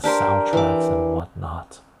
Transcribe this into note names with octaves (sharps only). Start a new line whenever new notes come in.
D4 G4 A#4 C5
E3 D6